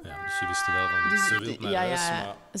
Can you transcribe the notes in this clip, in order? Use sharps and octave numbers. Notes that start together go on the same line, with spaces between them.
G4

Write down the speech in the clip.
Ja, dus ze wisten wel van, Dus ze wil naar ja, huis, ja, maar...